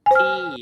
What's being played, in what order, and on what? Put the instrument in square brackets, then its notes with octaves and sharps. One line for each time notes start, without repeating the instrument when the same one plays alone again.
[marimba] G#5
C5
F6